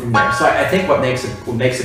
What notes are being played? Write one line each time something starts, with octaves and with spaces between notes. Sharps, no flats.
G#5 C#6 F6 G6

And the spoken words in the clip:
from there. So I, I think what makes it what makes